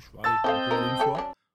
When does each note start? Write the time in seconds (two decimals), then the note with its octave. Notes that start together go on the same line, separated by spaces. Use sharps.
0.24 A5 E6 A6
0.44 F3 C4 A4 D#5 F5 G6
0.71 B3 D#4 A#4
0.99 G4 A4
1.15 F#3 C#4 D4